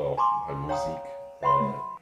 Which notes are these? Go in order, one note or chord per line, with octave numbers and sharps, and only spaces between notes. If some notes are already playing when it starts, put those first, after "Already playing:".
G#5 A#5 C6 D6
C#5 F5 G5 A#5 D#6
E5 F#5 B5 C6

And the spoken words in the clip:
auch halt Musik. Äh,